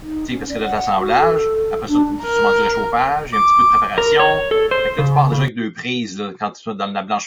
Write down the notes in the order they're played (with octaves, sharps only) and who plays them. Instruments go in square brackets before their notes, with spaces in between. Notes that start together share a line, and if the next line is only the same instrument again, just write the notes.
[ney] D#4
C#4
D5
F#5
F#4
A4
D4
[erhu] A#4
[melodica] D6
[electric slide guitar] A#4
C#5
A4
C5
C#3
C#3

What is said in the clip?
tu sais, parce que de l'assemblage, après ça, souvent du réchauffage, il un petit peu de préparation, fait que là, tu pars déjà avec deux prises quand tu es dans la blanche.